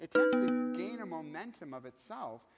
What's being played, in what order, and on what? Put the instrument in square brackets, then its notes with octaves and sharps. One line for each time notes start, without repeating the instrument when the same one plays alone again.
[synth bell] D#4 [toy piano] B4
[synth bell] B3
B3